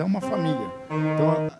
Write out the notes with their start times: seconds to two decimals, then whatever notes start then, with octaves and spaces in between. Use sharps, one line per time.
0.22 C4
0.90 D#3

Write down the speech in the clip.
É uma família. Então